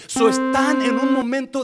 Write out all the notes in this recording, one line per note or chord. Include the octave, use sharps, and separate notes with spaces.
C4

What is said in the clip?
So están en un momento